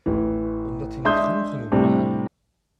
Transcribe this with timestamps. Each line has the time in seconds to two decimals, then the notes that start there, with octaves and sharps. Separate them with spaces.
0.06 A1 E3
1.05 G#3 D4 E5 C6 D#6 G6
1.72 A2 C3 G3 C4 D4